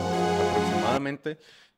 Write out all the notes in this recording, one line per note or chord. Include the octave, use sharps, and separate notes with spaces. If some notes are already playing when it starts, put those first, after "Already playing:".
Already playing: F#2 F3 G#3 F#5
G#4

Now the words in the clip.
aproximadamente.